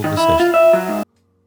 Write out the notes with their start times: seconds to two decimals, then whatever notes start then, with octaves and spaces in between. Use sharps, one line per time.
0.04 D#3
0.17 E4
0.40 F4
0.54 E5
0.73 F#3
0.89 G#2